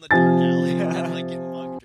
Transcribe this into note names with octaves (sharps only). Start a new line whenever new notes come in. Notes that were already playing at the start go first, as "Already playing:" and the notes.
C3 F3 G#5 A6